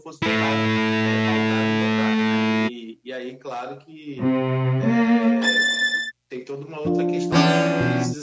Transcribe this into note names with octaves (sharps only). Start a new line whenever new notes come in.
A3 E4
C3
A#3
A6
F3 D4 F4
E2 E3 C#4 D4
B2 E3 F#4